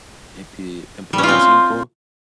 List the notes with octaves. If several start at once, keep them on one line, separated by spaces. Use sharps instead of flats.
G3
C#4
F4
C4